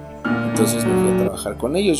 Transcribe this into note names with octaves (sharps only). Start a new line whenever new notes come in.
A#2 F6
A#2
F#3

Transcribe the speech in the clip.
Entonces me fui a trabajar con ellos.